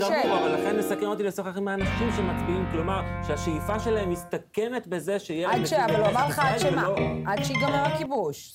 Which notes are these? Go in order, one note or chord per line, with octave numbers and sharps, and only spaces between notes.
F#2 D#4 F4 A4 G5
F#1 C#2 F3 D5
F#4
D#4
C#5
F#5
E5
F#4
D#2
C#4
C6
D3
D#4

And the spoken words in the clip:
ש- גמור, אבל לכן מסקרן אותי לשוחח עם האנשים שמצביעים, כלומר, שהשאיפה שלהם מסתכמת בזה שיהיה להם עד ש... נציג אבל הוא אמר בכנסת לך עד ישראל, שמה? ולא... עד שיגמר הכיבוש.